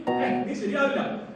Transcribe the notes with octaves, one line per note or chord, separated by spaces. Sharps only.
B2 A#5